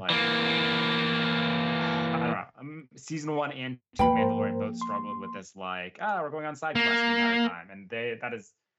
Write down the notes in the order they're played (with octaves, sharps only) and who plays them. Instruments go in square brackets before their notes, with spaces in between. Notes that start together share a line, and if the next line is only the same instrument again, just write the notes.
[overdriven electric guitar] E3 A#3
[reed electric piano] E2 B4 [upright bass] F3 A#3 [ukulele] G5 B5
[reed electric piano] G#2 A#4 C5
C6
[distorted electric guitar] A#3